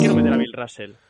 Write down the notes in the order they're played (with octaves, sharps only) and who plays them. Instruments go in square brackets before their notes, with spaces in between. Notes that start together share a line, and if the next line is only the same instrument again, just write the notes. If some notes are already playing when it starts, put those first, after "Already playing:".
Already playing: [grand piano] D#3 F#3 A#3 D4 F#4